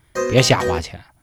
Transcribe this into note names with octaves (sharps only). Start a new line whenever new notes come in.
B2 C5 D#5
D#5 G5
B2 D#5 G5